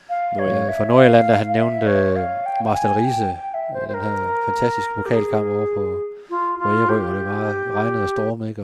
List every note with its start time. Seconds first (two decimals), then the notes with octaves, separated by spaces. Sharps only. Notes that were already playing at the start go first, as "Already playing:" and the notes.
0.09 F5
0.39 C#5
0.69 E5
0.98 F5
1.18 F5
1.49 F5
1.57 E5
1.87 C#5
2.16 F5
2.46 G5
2.64 G5
2.75 G#5
3.04 G5
3.34 G5
3.54 E5
3.74 C5
3.88 C5
3.94 A#4
5.06 G4
5.11 G#4
6.30 F4
6.59 F4
6.89 G4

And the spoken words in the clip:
Nordjylland. øh, fra Nordjylland, da han nævnte øh, Marstal Riese, øh, den her fantastiske pokalkamp over på, på Ærø, hvor det bare regnede og stormede, ikke?